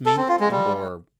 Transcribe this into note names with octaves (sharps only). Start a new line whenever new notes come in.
A4
C4
F4
G#3
G3